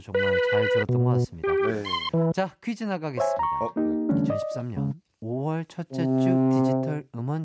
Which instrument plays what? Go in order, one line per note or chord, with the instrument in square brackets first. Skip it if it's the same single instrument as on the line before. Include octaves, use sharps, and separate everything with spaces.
[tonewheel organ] B4
B2
G4
C6
E3
[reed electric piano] C5 C#5 E5 G#5
A#5 C#6
A#3 D#4 G4
D3 E3 G3 A3 C#4 D4
D5 D#5
C#3 G#3
[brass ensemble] C3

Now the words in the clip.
정말 잘 들었던 것 같습니다. 네. 자, 퀴즈 나가겠습니다. 어, 네. 2013년 5월 첫째 주 디지털 음원